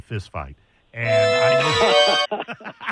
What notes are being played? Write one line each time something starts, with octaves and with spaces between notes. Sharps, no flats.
B3 E5 C6 E6 A6
A#4 B5 C#6 D#6 A6 B6
D5 F#5 C#6 D#6 G6